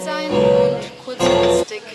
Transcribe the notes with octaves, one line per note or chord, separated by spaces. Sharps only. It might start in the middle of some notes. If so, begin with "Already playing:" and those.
Already playing: F#3
C#2 B2 F#3 A#3
E2 B2 F3 F#3 A3 C4 F4